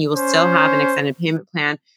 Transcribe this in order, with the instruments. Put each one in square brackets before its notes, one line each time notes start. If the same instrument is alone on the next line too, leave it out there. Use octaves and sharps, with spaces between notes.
[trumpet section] C#4 C5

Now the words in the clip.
You will still have an extended payment plan